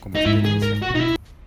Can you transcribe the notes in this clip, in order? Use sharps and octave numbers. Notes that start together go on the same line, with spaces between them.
D#4
G#2 E4
G#4
A#4
F#4
B2 D#4
E4